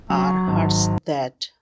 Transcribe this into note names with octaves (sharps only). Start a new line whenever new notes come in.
F#3
G#1